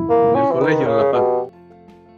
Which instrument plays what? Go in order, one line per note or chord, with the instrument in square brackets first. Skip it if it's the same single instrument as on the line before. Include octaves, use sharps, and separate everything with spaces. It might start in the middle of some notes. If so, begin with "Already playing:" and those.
Already playing: [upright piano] E4
[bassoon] A#3
C#4
E3
[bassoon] D#3 [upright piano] B4
[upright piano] A#4
[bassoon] C#3
[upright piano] G#4
[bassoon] B2
[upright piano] G4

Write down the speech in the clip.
En el colegio en La Paz.